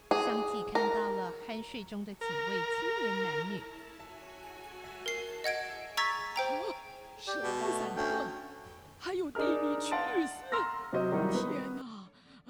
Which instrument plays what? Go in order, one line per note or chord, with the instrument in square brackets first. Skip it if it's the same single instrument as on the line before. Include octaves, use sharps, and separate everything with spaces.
[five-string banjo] G#4
A#4
[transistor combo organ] A#4
[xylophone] A#4 C7
D#5 F#5 G#6 D7
A#5 C#6 E6 G#6 A6 B6
C5 G5 A#5
[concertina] G4 D5 G5
[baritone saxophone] B2
[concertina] A3
[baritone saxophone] D2 [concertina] A3 C#4 G5
[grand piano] D4 D#4 G#4 A#4 F6
F5 F#5 A5 C6 A6 D7
A#5 C6 E6 F6 A#6
C3 F#3 F#4 C5 D#5
D#3 F#3 G3 D#4 E4
B3 B4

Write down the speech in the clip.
相继看到了酣睡中的几位青年男女。啊，是莱散特，还有蒂米屈律斯！天哪，